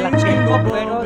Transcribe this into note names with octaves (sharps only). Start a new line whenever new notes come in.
A2 D#4 D#5
A2